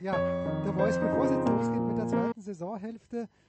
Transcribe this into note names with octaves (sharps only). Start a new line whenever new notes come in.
F2 C#5
D#3
F2 C5
D#4
C#3 F3
C4
A#2 A#3
F3
A#3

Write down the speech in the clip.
Ja, der Voice, bevor es jetzt losgeht mit der zweiten Saisonhälfte,